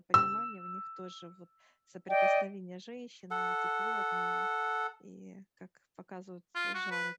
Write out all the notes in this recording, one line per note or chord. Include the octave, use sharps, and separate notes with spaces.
E6
D5 D#5 G5
A4 F#5
F4
F#4
B4